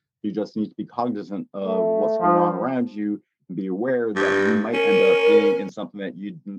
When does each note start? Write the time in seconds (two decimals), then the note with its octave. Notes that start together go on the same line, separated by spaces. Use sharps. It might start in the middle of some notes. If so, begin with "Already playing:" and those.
1.65 A3
2.20 F3
4.16 G2
4.74 C#4 A#4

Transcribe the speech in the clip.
You just need to be cognizant of what's going on around you be aware that you might end up being in something that you